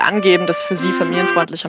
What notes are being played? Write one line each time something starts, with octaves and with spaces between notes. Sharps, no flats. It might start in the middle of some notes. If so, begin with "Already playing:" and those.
D5
C4 F4
F3 G4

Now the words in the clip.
angeben, dass für sie familienfreundliche